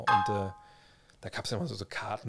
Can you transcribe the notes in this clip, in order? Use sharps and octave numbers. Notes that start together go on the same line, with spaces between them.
G#5 C6 D#6 G6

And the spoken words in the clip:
Und äh, da gab es ja immer so, so Karten.